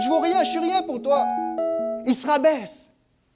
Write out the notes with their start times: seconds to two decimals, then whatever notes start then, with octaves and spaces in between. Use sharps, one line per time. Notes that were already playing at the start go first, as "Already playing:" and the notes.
Already playing: F#5
0.12 G#4
0.33 A#3
0.53 E4
0.75 G#4
0.95 A#3
1.11 G#5
1.16 A#3 F#5
1.37 E4
1.58 G#4 E5
1.79 A#3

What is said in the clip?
Je vaux rien. Je suis rien pour toi. Il se rabaisse.